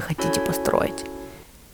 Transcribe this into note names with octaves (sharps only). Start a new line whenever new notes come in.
C#4 E4 F#4 A4 C#5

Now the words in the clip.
хотите построить.